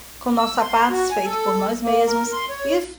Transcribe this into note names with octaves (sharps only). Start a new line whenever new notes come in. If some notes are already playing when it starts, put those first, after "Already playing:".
E6
C6
F#4
G#5
A4
A#3
A#4
C6
C#5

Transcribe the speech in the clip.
com nossos sapatos feitos por nós mesmos e